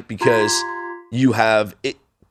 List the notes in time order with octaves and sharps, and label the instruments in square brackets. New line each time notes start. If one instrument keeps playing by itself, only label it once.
[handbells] F4 G4 A#5 C6 G#6 B6